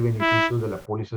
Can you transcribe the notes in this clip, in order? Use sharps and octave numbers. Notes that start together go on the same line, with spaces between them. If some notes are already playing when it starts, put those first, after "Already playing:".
E4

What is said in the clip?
beneficio de la póliza